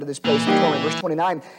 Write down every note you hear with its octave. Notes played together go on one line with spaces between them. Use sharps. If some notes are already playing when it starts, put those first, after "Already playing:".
A#2 E3
G3 A#3 D#4 G4
A#2